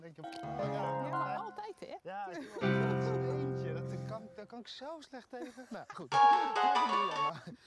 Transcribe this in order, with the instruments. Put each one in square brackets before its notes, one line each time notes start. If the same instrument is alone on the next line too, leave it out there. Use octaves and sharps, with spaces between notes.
[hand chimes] E4 F5 G5
[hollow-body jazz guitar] D2
[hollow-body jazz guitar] C#3 G#3 [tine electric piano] D5
[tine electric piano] C5 A#5
[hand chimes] F#5 F6 F#6 [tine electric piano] C6
[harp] F2 C3 G3 E4 G4 F#5
[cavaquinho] A#4 C#5 G#5
A4
G#4 C5 D#5 F#5
D5 B5 D#6
C#5 D5
A4 C#5